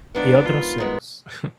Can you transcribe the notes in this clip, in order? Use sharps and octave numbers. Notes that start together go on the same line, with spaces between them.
F2 D#3 G#3 B3 D4
F4
D#3 G#3 B3